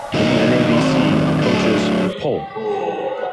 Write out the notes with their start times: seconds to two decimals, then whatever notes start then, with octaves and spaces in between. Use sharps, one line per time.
0.14 D3 F#3 A#3 D#4
0.77 D#3 F#3 A3 C4
1.41 F#3 A3 D4